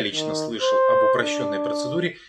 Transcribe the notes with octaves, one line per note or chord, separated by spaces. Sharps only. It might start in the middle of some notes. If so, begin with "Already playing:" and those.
D#3
C5
D4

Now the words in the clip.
лично слышал об упрощенной процедуре